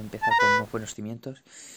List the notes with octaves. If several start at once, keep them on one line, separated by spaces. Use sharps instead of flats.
A5
A#5
B4